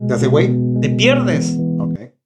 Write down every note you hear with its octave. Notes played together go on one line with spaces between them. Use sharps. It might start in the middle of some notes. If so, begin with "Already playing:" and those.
Already playing: B2 G#3
B2
B3
G#3
B3
E3
E3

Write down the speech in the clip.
¿Te hace güey? te pierdes. Ok.